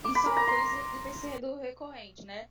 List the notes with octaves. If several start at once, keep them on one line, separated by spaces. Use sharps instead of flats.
D6
B5
A#4
A#5
C6